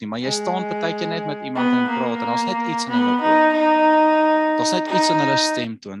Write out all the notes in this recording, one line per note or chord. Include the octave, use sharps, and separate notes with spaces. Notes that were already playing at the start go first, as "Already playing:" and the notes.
G#3
B3
A#3
B3
D#4
D#4
D#4